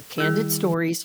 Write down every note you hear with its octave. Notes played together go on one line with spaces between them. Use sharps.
D#3 G3 E4 G#4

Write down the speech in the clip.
candid stories